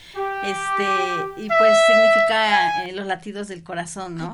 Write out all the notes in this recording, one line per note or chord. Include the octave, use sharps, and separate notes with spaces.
G4
E5
G#5